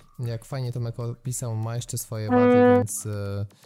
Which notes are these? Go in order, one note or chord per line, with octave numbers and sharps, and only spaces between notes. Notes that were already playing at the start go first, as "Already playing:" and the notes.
B3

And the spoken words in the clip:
jak fajnie Tomek opisał, ma jeszcze swoje wady, więc e,